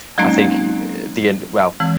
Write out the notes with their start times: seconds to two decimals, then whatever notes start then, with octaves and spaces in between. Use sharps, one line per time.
0.18 F#3 G#3 A#3 C4 C#4 D#4
1.80 E3 G#3 C4